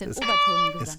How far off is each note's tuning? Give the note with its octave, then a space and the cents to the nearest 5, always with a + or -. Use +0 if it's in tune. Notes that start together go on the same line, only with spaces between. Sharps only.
D5 -25